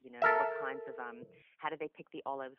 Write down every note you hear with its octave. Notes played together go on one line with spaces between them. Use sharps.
A4 A#4 E5